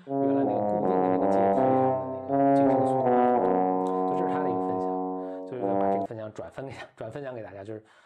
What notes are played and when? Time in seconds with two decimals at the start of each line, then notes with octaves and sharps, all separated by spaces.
0.09 C#3
0.45 G#2
0.82 F#2
1.19 G2
1.56 C3
2.29 C#3
2.66 C3
3.03 B2
3.39 F#2
5.60 G2